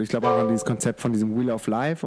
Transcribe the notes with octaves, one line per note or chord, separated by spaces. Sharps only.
A4 C5 F#5 B5 D6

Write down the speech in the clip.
Ich glaube auch an dieses Konzept von diesem Wheel of Life.